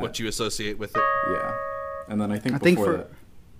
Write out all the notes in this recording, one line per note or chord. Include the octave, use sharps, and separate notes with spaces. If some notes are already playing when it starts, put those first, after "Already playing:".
C#5 D#5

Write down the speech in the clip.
What you associate with it? yeah, and then I think I think before for- that,